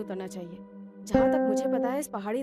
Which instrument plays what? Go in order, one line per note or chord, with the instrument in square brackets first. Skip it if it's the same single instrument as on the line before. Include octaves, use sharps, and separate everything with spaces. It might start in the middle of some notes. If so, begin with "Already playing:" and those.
[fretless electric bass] C4